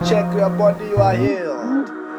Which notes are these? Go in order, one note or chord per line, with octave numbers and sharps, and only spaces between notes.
F3
A#2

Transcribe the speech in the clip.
check your body, you are healed.